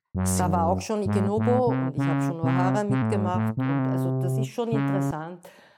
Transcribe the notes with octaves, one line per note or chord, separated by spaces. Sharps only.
F#2
G#2
A2
C3
C#3
C3
C3
A2
G#2
A2
C3
C#3
C3
C#3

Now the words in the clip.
Da sind, war auch schon Ikenobo und ich habe schon Ohara mitgemacht und also das ist schon interessant.